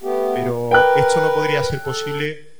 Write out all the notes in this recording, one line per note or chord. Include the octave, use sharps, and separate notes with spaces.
A3 B3 G4
A#4 B4 G5 F#6
A4